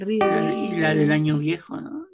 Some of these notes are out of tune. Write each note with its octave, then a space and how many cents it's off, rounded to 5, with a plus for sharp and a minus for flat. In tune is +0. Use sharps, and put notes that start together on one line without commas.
G4 -25 D5 +40 G5 -40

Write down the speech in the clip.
río. la- y la del año viejo, ¿no?